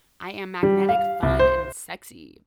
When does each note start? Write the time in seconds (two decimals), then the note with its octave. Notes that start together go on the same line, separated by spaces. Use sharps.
0.63 G3
0.89 F5
1.23 C2
1.39 C5